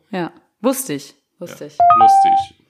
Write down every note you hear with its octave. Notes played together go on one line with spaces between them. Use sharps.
F5
D#6
G5